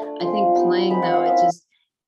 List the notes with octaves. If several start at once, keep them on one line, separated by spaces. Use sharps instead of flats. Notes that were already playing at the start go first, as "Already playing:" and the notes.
Already playing: A3 D4
G#3 C4 F4 C6
G3 B3 D#4
F3 G#3 C4 D#4 B5
F#5
F5
A#3 C#4 E4 E5